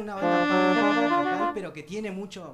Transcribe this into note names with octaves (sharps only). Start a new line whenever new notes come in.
F3 D4
F#3
A#3
G#3
A#3
F4
F#4
F4